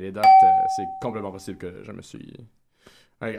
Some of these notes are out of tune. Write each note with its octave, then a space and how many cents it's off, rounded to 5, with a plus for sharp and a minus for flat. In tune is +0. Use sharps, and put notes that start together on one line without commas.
G5 -40